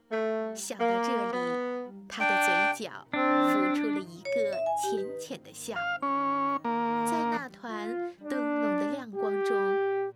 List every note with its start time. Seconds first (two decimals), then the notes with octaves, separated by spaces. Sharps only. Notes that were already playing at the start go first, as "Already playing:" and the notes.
0.12 A3
0.80 A#3
1.32 B3
2.20 D4 G5
3.14 C4 D4
4.25 C#5
4.53 E5
4.66 G#5
4.84 G4
4.97 B4
5.76 F5
6.03 C#4
6.65 A#3
7.71 F4
8.23 D4
9.15 G4